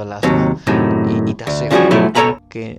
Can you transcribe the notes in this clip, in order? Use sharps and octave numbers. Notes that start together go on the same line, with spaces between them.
D#2 C3 F#3
F#2 A2 C3 D#3
D2
C#3 F3 G3 D#4 F#4 G#4
B2 F3 F#3 A3 E4
C#2 B2 A4 C#5 A#5 B5